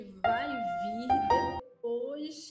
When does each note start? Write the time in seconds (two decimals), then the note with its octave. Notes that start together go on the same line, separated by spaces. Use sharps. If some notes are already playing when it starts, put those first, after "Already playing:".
0.24 F5
1.10 G5
1.30 A#5